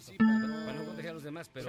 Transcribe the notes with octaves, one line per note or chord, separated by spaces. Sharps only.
A3